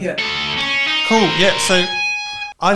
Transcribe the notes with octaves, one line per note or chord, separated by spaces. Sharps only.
D2 A4
C#4
D#4
A#4 C5
G#5